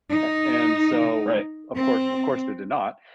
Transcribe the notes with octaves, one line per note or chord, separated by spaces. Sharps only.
D#4
C4